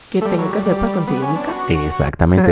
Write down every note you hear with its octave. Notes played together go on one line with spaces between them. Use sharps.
A3
G3
F#3
G3
G3
B3
C#4
D4
F#4